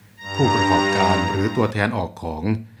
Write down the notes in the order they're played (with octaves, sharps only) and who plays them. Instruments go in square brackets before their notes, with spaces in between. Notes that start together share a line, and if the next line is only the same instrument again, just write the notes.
[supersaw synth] G2 A#5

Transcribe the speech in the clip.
ผู้ประกอบการหรือตัวแทนออกของ